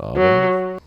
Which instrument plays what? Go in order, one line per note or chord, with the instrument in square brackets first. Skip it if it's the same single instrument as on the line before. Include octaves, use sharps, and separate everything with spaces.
[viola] F#3